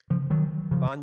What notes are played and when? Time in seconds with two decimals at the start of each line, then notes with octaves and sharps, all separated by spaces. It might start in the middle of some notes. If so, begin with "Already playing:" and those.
0.10 C#3 F3
0.30 D#3 F#3
0.71 C#3 F3